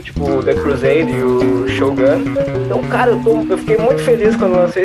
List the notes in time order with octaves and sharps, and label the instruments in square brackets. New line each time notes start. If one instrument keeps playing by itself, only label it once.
[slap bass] E2
[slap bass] G2 [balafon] E4
[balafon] A#4
[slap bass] E2
[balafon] B3
[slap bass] C#3 [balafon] A#4
[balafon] B3
[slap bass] B2
[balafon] B3
[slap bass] A#2 [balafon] C#4
[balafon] G4
[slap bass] G#2
[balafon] C#4
[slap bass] B2 [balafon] C#4
[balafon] C#4
[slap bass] B2
[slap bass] D#3 [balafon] C#5
[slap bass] C#3
[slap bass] B2 [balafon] G4
[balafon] B3
[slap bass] C#3
[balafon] B3
B3
D#4
B3
[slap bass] D#3 [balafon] A#4
[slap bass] E3
[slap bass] D#3 [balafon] A#4
[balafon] A#3
[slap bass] G3 [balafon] A#3
[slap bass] G#3
[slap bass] G3 [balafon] A#3
[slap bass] E3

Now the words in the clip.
tipo The Crusade e o Shogun. Então, cara, eu, tô, eu fiquei muito feliz quando lancei